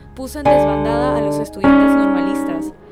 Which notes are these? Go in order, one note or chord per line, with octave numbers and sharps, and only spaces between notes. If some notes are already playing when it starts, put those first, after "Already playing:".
D3 G3 G#5
G3 C#4 D#4